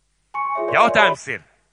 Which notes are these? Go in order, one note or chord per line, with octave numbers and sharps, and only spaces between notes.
G#5 C6 C#6 C#7
F4 G#4 C#5 E5
A#4 C#5 D5 E5 C6
G4 C#5 B5